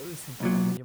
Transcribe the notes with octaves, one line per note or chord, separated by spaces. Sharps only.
B1 A#2 F#3